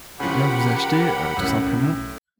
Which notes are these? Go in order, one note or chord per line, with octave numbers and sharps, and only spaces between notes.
C#3 F3 G4 A#4 F#5 B5
B1 A2 C#4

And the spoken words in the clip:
eh bien vous achetez euh, tout simplement